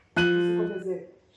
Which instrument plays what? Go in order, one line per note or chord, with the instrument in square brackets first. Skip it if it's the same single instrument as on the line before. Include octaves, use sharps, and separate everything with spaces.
[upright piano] F3 F#6 D#7 F#7